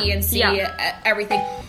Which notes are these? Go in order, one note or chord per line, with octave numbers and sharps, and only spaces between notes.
E2
E6 G#6
B4 G5 G#5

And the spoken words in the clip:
b and c Yeah. everything